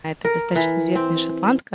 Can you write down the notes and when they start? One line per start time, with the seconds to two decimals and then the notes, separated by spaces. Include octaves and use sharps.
0.25 A#4
0.56 E3
0.95 C4